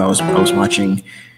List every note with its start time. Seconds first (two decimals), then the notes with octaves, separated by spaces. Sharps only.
0.19 E3
0.28 F#3
0.37 F4